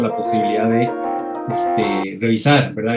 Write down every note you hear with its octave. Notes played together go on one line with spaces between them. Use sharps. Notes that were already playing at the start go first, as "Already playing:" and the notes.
Already playing: A4 C5
A#3
F4
A#3
F4
F4
D#4 A#4 C#5
C4
C4
D#4
F3
C4
F#3 A4 C5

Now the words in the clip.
la posibilidad de este, revisar ¿verdad?